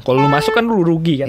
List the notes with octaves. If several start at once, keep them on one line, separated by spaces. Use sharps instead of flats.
A4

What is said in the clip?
Kalau lu masuk kan lu rugi kan.